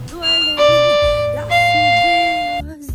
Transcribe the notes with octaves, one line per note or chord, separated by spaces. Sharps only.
F6
D5
F5